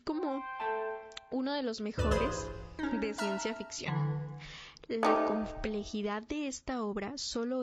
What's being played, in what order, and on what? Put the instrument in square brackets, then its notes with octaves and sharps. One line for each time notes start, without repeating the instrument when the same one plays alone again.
[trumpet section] C5 G5
[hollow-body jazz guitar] A4 E5 A5
[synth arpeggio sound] D2 G2 B4 D5 E7
A1 G#4 C5 B5 C6 G#6
C#4 D#4
E5 A5 A#5 F6
D3 E3
[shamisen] A3 D#4 G4